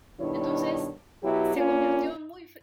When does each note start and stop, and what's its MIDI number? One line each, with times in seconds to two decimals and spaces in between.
0.20 0.89 43
0.20 0.89 47
0.20 0.89 51
0.20 0.89 62
0.20 0.89 64
0.20 0.89 73
1.23 1.52 47
1.23 1.52 54
1.23 1.52 64
1.23 1.52 67
1.56 2.10 58
1.56 2.10 61
1.56 2.10 62
1.56 2.10 65